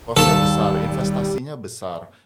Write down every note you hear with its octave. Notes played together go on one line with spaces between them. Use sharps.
D#2 G3 A4 A5